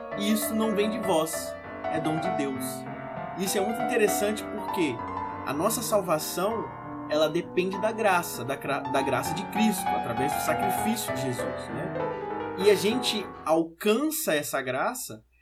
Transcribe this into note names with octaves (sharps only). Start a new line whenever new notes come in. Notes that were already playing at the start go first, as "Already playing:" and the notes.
Already playing: A#3 C#5 D#5
D3 D5 E5
D#5
F#2 D5 E5
C#5 D#5
F#3
D5 E5
F3 D5 E5
F2 D5 E5
G1
E5 F#5
C3
F5 G5
G5
A3 E5 F#5
C3
C#2
F3
B3 G5
F#5
F5
D3 E5 F#5
F2 E5 F#5
G3
A#5
G1 A5 B5
F#2 B5
C6
A5 B5
G1
D#3
G3
D#2
C#6
E1 A#5 C6
D3
B3
B2
B1 A5 B5
G#3
A#3
C#3
A5
F2 G#5 A#5
F#3 G5 A5
F#3 F#5 G#5
G5
E2 F#5 G#5
F1 F#5 G#5
F5 G5
B2 F5 G5
F#5 G#5
G#3 F#5 G#5
C3 D5 E5
F2 C5 D5
D#3
C5
G#3 A4 B4
G4
G#4
G#2 A4
G#4 A#4
A1 G4 A4
E3 F#4 G#4
F2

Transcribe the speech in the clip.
E isso não vem de vós, é dom de Deus. Isso é muito interessante porque a nossa salvação ela depende da graça, da, da graça de Cristo, através do sacrifício de Jesus, né? E a gente alcança essa graça